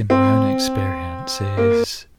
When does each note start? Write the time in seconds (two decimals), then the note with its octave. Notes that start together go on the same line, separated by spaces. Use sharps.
0.10 C4
1.57 A#3